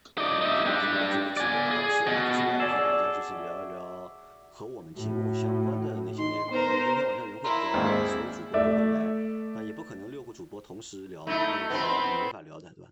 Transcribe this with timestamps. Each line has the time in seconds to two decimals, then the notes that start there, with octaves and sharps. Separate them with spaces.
0.18 D#4 D5
0.41 D#4 E5
0.66 D4 G4
1.37 D5 G#5
1.71 G#4
2.07 B2
2.60 F#4 G#4 A4 D5
3.31 E5
4.97 A2 F#4
6.17 D#4 C6
6.51 B3 A#4 C5
7.44 E4 A#4 A#5 C6
7.74 D#2 G#2 C4 G#4 D5
8.54 A3 D5 E5
11.27 A3 D#4 E4
11.70 B3 C4 B5